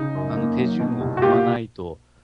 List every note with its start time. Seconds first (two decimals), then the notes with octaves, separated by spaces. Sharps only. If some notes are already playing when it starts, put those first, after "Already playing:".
Already playing: C#3 D#4
0.15 F#2
0.37 A#3
0.58 F#3
0.80 B2
1.01 C2
1.17 F#4
1.22 A#3 F4 G4